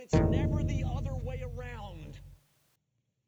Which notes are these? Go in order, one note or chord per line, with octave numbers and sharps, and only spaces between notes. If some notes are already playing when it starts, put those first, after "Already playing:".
F#1 E2 A2 D#3